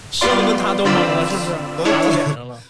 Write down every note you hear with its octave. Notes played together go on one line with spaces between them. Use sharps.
G3 B3 F4 D5 C6
D3 C4 F4 D5 B5 E6
D4 E4 C#5